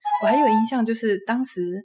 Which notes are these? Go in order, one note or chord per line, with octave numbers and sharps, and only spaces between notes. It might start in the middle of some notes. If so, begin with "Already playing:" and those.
G#5
B5
E5
A5